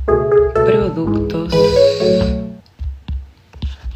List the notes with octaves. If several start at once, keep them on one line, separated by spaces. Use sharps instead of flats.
C#2 B2 A3 G#4
G#4
C#2 B2 A3 A4
G#1 G#2 E3 G#3
G#1 G#2 E3 G#3 B4
B4
C#5
B1 A2 F#3 A3 C#5